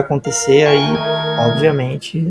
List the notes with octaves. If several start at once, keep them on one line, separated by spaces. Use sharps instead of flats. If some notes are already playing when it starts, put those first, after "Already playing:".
A#4 F5
A3 A#4 G5 G#5 C#6
D#3 G#6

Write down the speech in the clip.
acontecer, aí, obviamente,